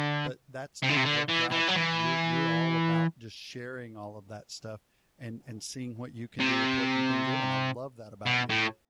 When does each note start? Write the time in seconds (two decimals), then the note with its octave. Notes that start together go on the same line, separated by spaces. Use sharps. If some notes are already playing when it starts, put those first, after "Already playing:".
Already playing: D3
0.83 C3
0.89 D3
0.96 C3
1.05 D3
1.28 E3
1.51 E3
1.68 F#3
1.75 E3
6.40 C3
8.26 B2
8.50 A2